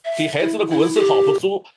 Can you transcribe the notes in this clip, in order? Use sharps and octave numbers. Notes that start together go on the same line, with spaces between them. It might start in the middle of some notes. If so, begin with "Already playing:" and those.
E5
E4
E4
G4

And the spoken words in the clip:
给孩子的古文是好书。